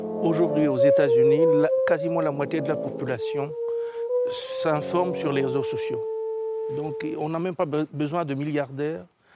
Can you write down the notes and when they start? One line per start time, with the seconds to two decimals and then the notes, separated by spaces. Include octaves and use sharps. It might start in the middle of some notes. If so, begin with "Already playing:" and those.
Already playing: G#2 F3 A3
0.17 D#5
0.47 D5
0.77 C#5
1.07 A#4
1.37 B4
1.68 C5
1.98 C#5
2.28 C3 E3 A3 C#4
2.58 D5
2.89 G#4
3.19 A4
3.50 A#4
4.10 B4
4.41 C5
4.70 F#2 C#3 F#3 C5
5.01 B4
5.31 A4